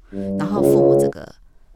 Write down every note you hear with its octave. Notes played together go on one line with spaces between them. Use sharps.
G2
C#2